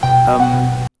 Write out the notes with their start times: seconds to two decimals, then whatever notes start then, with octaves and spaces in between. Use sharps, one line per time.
0.03 B2 G5
0.27 F#3
0.40 F#5
0.53 B2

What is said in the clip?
ähm,